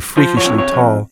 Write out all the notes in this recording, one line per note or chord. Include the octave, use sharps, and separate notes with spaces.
F3 C5
C#5
C3
C#5
F2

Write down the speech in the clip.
freakishly tall,